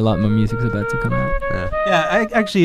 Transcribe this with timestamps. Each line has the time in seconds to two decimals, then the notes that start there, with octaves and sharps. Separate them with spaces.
0.09 C#5
0.28 A#4
0.48 A#4
0.80 A#4
1.10 C#5
1.41 C#5
1.71 D#5
2.31 D#5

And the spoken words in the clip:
lot more music's about to come out. Yeah. Yeah, I, actually,